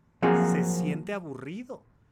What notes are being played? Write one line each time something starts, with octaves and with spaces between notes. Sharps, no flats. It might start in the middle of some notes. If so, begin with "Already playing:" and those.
F3 F#3 A#3 C4 G#4